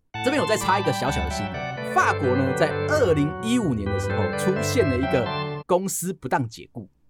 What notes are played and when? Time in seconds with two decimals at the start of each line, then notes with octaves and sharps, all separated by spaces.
0.14 A2 F#5 A5
0.38 A2 A5 C6
0.61 G3 B5 D6
0.77 A5
0.84 G3 G5 B5
1.08 D2 F#5 A5
1.31 F#3 E5 G5
1.54 C3 D5 F#5
1.77 A3 B4 D5
1.92 D5
2.00 G2 A4 C5
2.23 F#3 G4 B4
2.35 C5
2.47 D3 G4 B4
2.60 D5
2.70 G2 A4 C5
2.89 G4
2.94 E2 F#4
3.17 F#3
3.40 B2
3.64 E2
3.86 G2 G4 B4
4.04 B4
4.10 G3 A4 C5
4.21 C5
4.33 D3 B4 D5
4.56 G2 C5 E5
4.79 E2 C5 E5
5.03 F#3 E5 G5
5.26 D3 A5 C6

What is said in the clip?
这边我再插一个小小的新闻。法国呢，在二零一五年的时候，出现了一个公司不当解雇，